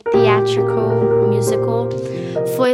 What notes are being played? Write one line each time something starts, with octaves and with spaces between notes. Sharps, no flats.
A#4
A#2 G4
A#2
A#3 G4
A#4
A#2 G4
A#4
A#2 G4
A#4
A#2 G4
A#2 G4 C5
A#3
C3
F3
C3 A#4 D#5